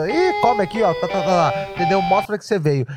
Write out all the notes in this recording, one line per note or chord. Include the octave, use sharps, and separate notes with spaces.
G#4
B4
G4 D5
C2 G5